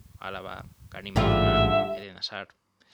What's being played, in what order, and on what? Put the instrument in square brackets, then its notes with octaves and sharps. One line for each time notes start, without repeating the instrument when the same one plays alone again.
[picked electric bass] A1 G#2 [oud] D3 G3 F4 [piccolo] E5